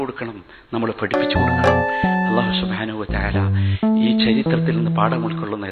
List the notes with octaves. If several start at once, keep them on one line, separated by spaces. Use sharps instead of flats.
F#3 D4
F2 B2 A5
C4 G#4 D5
F#3
A#1
G2
A3
E3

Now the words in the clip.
കൊടുക്കണം നമ്മൾ പഠിപ്പിച്ചു കൊടുക്കണം അള്ളാഹു സുബാനുവ താല ഈ ചരിത്രത്തിൽ നിന്ന് പാഠം ഉൾക്കൊള്ളുന്ന